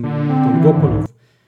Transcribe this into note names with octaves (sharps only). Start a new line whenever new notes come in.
D3
C4
E3
G#2 D3
C2